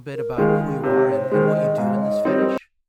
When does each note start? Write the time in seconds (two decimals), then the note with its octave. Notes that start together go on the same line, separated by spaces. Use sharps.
0.14 A#4
0.37 D#3 G#3 F5
0.83 C3 C#5
1.09 C#5
1.16 C5
1.32 D#3 G#3
1.47 D#5
1.77 G#2 F5
1.95 C#5
2.01 D#5
2.25 G3 C4 D#4 C#5
2.37 A#4